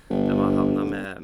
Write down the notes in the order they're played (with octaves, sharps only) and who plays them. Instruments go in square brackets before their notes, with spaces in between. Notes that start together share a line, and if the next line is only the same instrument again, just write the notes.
[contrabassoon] G1